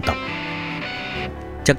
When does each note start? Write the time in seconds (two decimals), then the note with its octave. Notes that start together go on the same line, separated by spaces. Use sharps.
0.04 C4
0.28 E3 D4
0.81 C2 F#5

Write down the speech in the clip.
tộc. Chắc